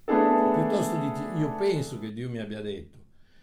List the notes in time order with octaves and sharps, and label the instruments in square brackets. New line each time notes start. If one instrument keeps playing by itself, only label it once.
[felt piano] A3 B3 D4 G#4 A4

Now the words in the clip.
piuttosto dite io penso che Dio mi abbia detto.